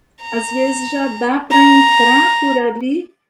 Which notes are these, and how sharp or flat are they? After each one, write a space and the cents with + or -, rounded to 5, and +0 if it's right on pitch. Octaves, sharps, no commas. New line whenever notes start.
A#5 -20
A#5 +5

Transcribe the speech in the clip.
às vezes já dá para entrar por ali